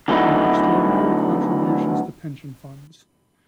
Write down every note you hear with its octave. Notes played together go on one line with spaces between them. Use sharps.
D3 F#3 A3 B3 D#4 E4